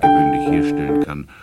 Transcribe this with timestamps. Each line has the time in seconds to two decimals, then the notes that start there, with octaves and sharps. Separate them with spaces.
0.03 D3 G5
0.46 D3
0.89 D3